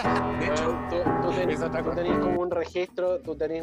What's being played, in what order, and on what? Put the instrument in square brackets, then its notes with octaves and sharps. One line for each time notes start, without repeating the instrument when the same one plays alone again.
[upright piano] E1 E2 B2
E1 E2 C3 E3
G2 D3 A3